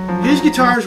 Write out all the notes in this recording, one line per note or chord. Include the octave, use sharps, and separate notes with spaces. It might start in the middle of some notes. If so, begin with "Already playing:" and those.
Already playing: F#3
F3
F#3
F#3
F#3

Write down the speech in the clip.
His guitars